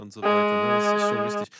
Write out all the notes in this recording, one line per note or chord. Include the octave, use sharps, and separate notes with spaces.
G#3